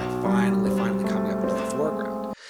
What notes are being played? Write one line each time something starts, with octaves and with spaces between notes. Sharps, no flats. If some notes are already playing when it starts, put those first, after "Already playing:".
Already playing: B1
G3
C4
A3
C4
G#3